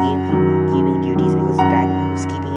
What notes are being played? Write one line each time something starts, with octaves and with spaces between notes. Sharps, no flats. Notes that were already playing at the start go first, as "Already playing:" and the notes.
Already playing: F#2 F#5 A#5
D#3 F#3
F#2
D#3 F#3
F#2 F#5 A#5